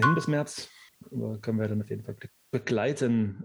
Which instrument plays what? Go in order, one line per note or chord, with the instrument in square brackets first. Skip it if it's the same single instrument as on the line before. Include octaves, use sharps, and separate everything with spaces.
[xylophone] C6 C#6 F#6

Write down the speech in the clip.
hin bis März. Da können wir dann auf jeden Fall begleiten,